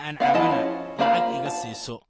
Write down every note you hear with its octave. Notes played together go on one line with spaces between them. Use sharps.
B3 F5 F#5
F3 E4 G#4 D#5 A5
C#4
A#3 F4 C5 F5 B5
A5